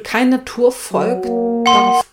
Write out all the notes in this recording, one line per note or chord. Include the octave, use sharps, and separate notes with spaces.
F#3
A#3
F#5 C6